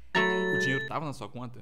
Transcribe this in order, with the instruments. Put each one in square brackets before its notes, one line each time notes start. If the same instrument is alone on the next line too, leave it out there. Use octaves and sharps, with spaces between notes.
[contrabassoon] F#3 [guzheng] A3 E4 A#5 [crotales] A6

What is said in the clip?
Aí eu O falei, dinheiro tava na sua conta?